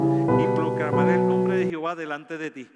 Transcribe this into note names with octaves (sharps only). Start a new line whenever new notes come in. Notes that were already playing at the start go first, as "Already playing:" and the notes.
Already playing: C#3 E3 G3
B2 G3 B4
B2 F#3 B4